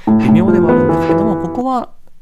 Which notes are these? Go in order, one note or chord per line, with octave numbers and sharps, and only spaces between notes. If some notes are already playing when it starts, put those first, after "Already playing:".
A2
A2
F3
B3
E3
E3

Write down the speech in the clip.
微妙ではあるんですけどもここは